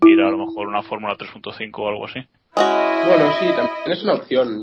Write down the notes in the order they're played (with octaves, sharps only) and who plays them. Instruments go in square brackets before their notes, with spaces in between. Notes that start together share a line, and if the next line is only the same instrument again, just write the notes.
[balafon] E4
[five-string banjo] G#3 C#4 F#4 [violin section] E4 D#5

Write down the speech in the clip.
Ir a lo mejor una Fórmula 3.5 o algo así. Bueno, sí, también es una opción.